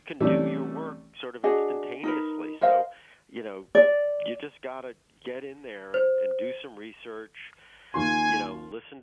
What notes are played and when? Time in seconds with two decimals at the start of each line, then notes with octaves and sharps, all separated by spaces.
0.20 C3 E3 G3 A3 C#4 D4
1.43 D4 F#4 G#4 D#5
2.03 D#4 A#4 B4
2.61 A#4 C5 D#5 F5
3.75 D5
5.94 C5
7.94 D#2 F4 G#5 C6